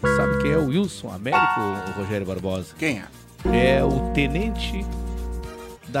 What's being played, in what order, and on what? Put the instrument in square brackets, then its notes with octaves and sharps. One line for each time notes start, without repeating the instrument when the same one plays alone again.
[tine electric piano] C#2 B4 C#6 F6 G#6 B6
[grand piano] F#5 A5 A#5 C#6 F6 E7
[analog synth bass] A#1 [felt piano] F#3 A#3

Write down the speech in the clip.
sabe quem é o Wilson Américo, o Rogério Barbosa? Quem é? É o tenente da